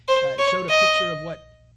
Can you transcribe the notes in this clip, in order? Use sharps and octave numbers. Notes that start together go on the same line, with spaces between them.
C5
C#5
D#5